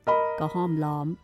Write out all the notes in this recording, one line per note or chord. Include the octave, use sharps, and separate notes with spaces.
A#4 D#5 B5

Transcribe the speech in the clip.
ก็ห้อมล้อม